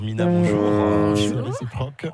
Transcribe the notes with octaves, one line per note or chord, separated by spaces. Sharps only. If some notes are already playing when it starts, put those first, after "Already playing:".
F3
G#2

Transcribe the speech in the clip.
Mina, bonjour. Réciproque.